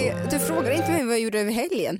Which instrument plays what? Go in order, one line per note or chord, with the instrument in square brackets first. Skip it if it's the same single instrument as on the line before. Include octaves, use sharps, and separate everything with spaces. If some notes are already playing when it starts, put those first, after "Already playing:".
Already playing: [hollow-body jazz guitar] G#2
[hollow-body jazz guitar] F3 [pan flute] C5
[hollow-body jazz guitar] C4 [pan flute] C#5
[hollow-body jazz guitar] G#3 [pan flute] A#4
[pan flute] C5
[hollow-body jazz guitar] G#2 [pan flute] C#5
[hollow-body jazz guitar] F3 [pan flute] G5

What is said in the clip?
Det, du frågar inte mig vad jag gjorde över helgen.